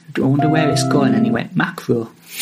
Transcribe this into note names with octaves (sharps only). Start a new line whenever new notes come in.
C3
F5
E3
E5
C3
G#3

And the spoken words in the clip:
I wonder where it's going, and he went, Makro.